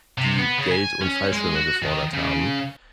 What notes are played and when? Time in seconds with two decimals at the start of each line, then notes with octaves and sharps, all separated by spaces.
0.18 C3
0.39 B3
0.58 C#3
0.72 G#5
1.02 C#4
1.33 G#3
1.55 F#4
1.83 D#3
2.14 C#3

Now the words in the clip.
die Geld und Fallschirme gefordert haben.